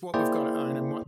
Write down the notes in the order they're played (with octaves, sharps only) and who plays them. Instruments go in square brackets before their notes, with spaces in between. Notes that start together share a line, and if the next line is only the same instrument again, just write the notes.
[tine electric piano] A#3 E4 G#4 C5 D5 G5